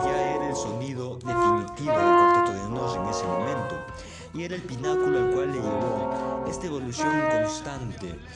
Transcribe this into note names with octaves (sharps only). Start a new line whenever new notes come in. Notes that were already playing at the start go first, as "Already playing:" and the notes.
Already playing: F2 C#3 A3 D#4 F#4
F4
D#4
F4
F#2 D#3 A#3 C#4
C#5
C5
F#4
C3 F#3 A3 C#4
D#4